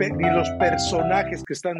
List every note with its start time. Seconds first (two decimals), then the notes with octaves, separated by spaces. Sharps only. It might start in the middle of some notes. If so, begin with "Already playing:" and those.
Already playing: D3
0.10 F2
0.23 E5 F#5
0.36 F2
0.60 C2 F5 G5
0.86 C2
0.94 F5
0.98 E5 F#5
1.11 E3